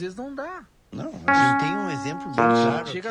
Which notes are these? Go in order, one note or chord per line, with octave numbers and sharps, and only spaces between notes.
C#4
A#2